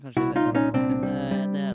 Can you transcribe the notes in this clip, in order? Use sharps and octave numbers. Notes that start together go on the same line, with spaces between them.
C2 E4 F#4
D#4 F4
A#2
C#4 D#4
C2 C4 D4
G3
G3